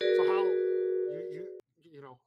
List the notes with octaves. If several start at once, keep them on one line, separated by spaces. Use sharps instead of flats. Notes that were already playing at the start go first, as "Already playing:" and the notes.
F#4 G#4 A#4 B4 D5